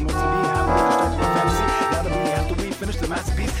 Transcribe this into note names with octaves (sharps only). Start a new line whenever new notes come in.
D#3 F#4
A#3 B3 C#4 D4 E4
D#3 F3 A4 A5 A#5
G4 A4 A#5
D#3 D5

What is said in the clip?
Mostly be happily distracted by fantasy. Gotta be after we finish the masterpiece.